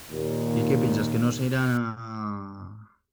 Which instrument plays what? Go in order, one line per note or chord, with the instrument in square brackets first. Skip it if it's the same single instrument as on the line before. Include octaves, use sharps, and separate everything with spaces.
[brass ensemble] D#2 A#2